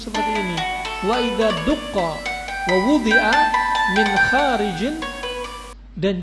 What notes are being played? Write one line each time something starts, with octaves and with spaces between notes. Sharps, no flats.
D4
E4
F#4
A4
B4
C#5
D5
C#5
D5
E5
F#5
G5
B5
G5
A5
B5
A5
G5
F#5
G5
F#5
C#5
B4
D5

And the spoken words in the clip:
seperti ini. Wa idza duqqa wa wudi'a min kharijin dan